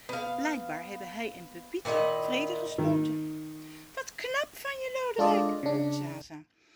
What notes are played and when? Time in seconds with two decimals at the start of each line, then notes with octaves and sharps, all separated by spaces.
0.09 B3 F5
1.85 A#2 D#3 E4 D#5
2.78 D#3
5.18 G#3 D4 F4 A4 D5 D#5
5.63 C#3 D4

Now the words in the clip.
Blijkbaar hebben hij en Pepita vrede gesloten. Wat knap van je, Lodewijk, roept Zaza.